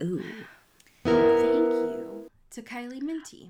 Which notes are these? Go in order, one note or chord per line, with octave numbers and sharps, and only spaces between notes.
B3 E4 A#4